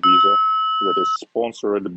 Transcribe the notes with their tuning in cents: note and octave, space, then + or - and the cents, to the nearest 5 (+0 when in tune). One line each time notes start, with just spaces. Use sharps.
E6 -30